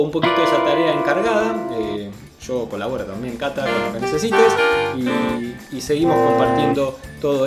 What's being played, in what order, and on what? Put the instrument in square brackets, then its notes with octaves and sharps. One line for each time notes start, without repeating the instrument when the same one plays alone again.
[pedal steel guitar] E4 F4 A#4 B4 D5
[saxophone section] C3 A#3 D4 F4 A#4 F5
G4
G3 A3 F#4 G4
C#4 D4 F4 G4 A#4
F2 D3 G3 G#3 C4 D4
[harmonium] A#2 C4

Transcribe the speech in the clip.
un poquito de esa tarea encargada. Eh, yo colaboro también, Cata, con lo que necesites. Y, seguimos compartiendo todo